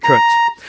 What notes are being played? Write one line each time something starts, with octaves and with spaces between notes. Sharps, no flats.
A#5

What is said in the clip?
könnt.